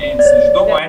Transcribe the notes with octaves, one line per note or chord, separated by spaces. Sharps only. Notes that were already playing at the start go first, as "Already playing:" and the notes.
Already playing: D5
D5
C#5